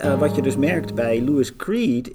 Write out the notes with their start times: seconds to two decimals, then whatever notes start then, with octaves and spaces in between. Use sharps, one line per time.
0.04 G#2 F#3 G#3 D4 G#4 A#4